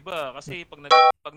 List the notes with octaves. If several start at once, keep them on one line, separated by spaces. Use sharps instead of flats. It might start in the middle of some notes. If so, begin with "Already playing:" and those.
B4 D#5 G5 C#6 E6